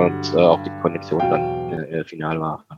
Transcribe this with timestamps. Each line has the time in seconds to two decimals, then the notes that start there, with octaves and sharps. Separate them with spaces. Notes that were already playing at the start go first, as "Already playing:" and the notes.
Already playing: G2 D3 F#3 F#5
1.20 E2 B2 F#3 F5 G5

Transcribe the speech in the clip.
und äh, auch die Kondition dann äh, final war.